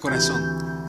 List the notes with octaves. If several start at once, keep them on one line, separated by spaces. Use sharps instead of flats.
D2 C3 E3 G6